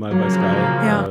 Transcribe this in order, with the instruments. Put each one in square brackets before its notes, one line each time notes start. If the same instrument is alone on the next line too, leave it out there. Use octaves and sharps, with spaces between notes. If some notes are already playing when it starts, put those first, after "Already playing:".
[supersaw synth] C#3 F3 [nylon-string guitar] F#3 [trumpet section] A#3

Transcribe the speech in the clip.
mal bei Sky. Ja.